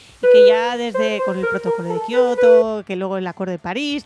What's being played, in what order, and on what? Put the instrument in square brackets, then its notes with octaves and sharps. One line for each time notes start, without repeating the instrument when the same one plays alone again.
[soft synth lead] B4
C5
C5
A#4
A#4
A4
B4
B4